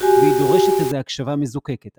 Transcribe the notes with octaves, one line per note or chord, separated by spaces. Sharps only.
F#4 G4 G#5